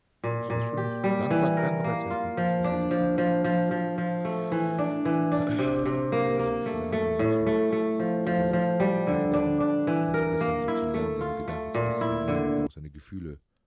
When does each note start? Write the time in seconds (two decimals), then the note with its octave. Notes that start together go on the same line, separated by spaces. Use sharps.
0.24 A#2
0.50 A#2
0.77 G4
1.04 G3
1.30 E3
1.57 A#4
1.84 A#3
2.10 F4
2.37 F3
2.64 D4
2.91 F3
3.18 F3
3.44 F3
3.71 F3
3.98 F3
4.25 A3
4.52 E3
4.79 D4
5.05 E3
5.32 D4
5.59 C3
5.86 C3
6.12 A#3
6.39 A#3
6.66 A3
6.93 A3
7.19 A2
7.46 A3
7.72 A3
8.00 F3
8.27 F3
8.53 F3
8.80 G3
9.07 D3
9.34 D4
9.60 D4
9.87 E3
10.14 A#4
10.41 A#3
10.68 E4
10.94 A3
11.21 F4
11.48 A3
11.75 A#2
12.01 E4
12.28 D3